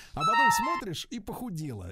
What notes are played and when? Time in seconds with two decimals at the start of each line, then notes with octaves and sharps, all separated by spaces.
0.21 E6
0.33 A#5
0.50 A5
0.63 C6